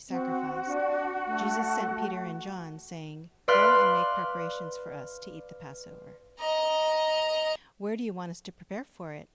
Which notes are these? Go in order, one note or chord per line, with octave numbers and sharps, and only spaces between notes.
C4 F#4
D4
A3
B4 D5 F5 C6 F6 F#6
D#5 A#5